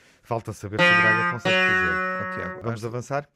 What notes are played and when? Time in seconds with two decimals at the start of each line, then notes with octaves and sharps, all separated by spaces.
0.79 F3
1.45 F#3